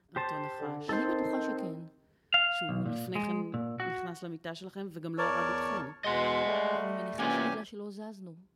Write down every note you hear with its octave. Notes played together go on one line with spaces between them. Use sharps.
G4 C5 A5
D3
D#3 C4 D#4 A4 C5
F5
B1
A#2
G#3
A#2
F#4
E2 A#4 C#5 D5 A5 C#6
E2 B2 G#3 D#5 F#5 C6
G3 A3
C3 E3 A#3 C#4 F4 G4 G#5